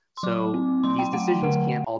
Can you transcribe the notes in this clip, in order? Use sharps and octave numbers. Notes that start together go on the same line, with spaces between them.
C6
F#3 D6
C4
F#3 C6
G5
A3 F#5
G5
D3 F#5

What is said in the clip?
So these decisions can't all